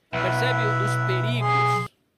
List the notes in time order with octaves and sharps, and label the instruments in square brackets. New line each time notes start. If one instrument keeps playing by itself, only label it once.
[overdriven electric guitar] B1 [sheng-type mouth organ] E4 B4 E5
[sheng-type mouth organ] G#4 C6